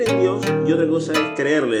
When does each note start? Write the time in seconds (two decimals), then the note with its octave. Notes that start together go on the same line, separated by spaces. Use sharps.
0.06 A#2 C#4
0.43 D#3 G3
1.14 E4 A4 D5 D#5 F5 B5